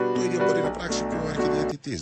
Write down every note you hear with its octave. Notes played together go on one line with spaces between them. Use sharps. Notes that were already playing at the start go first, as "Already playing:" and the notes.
Already playing: B2 G3 D4 F#4 B4
B2
G3 D4 F#4 B4
B1
B2 A3 D4 F#4
B1
B2 A3 D4 F#4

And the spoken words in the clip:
Το ίδιο μπορεί να πράξει και ο αρχιδιαιτητής.